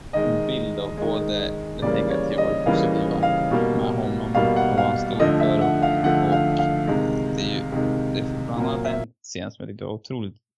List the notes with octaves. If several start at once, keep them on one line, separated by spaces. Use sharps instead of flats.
D#3 G#3 D#5
D#3 G#3
C#3 E3 G3 A#3 D5
C#5
D#5
C#3 E3 G3 A#3 F5
F5
B2 G3 A#3
B2 G3 A#3 F5
F#5
F5
D3 F3 A3 D#5
E5
F#5
F5
D3 F3 A3 F#5
F5
F5
C3 D#3 G#3
C3 D#3 G#3
A#2 F#3 A#3
E5